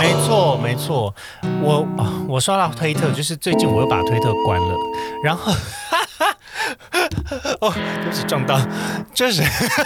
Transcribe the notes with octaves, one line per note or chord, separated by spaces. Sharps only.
D2 G2 A#2 C#4 E4
B2 D#3 F#3
A#2
A2 C#3 F3 G3 C4 E4
A3 C4 E4 A#5
E3 G#3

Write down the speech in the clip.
没错，没错。我啊我刷到推特，就是最近我又把推特关了，然后，哦，对不起，撞到，就是